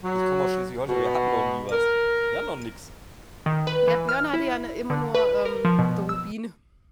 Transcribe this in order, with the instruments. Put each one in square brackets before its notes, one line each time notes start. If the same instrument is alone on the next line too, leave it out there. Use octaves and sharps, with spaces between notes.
[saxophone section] F#3
B2
A#4
[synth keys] D#3
B4
E3
F6
E4
D3
B4
A#4
F3
B2
E6